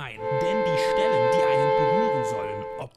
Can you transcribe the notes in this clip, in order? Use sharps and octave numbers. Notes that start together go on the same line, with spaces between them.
A4 C5